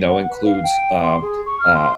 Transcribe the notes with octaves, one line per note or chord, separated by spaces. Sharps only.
F#5
B4
F5
G5
C6
G#4
C#6
F6
C6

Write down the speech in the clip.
know includes. Uh, uh,